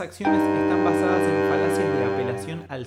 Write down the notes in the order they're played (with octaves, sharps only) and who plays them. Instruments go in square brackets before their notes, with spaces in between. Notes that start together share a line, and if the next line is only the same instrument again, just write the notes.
[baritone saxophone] G2 [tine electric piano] D#4 G5